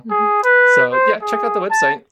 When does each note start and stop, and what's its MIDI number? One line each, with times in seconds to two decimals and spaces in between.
0.10 0.39 68
0.44 0.83 71
0.93 1.11 72
1.22 1.60 68
1.70 1.91 81